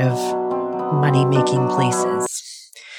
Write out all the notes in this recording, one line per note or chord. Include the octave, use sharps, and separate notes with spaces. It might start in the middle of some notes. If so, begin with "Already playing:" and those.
Already playing: B2 D4 E4 F#4
F#3
B2
B2 C4
F#3
B3
F#3
C4
B2
B2 D4
F#3
F#3
E4
B2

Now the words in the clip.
of money making places.